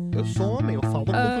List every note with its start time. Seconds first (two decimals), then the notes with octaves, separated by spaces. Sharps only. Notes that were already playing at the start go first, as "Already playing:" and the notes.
Already playing: F3
0.13 A2
0.36 A2
0.59 A2
0.83 A2
1.07 A2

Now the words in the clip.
Eu sou homem, eu falo com Ah.